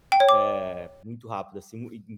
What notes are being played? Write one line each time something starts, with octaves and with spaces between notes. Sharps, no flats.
G5
C#5
D6